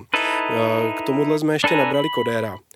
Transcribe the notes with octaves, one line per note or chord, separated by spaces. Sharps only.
D#4 E4 A4 B4
D4 A4 B4 G#5 A#5
B5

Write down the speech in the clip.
Uh, k tomuhle jsme ještě nabrali kodéra,